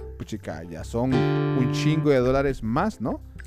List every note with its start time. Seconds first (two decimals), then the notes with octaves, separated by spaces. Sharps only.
1.12 D3 F4 G4